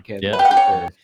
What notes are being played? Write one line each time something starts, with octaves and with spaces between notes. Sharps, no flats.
B4
G4
F#5
G4
C#5